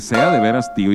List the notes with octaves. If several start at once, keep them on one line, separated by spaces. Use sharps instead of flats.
C#5 F5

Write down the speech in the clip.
sea de veras tío